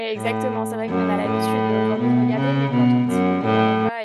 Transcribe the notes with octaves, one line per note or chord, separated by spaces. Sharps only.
A2
F#2
A2
B2
C#3
B2
F#2
A2